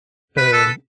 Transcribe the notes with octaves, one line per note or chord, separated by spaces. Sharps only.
B4
A4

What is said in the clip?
eh,